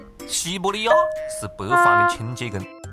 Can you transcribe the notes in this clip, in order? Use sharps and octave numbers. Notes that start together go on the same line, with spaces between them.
D#5
F4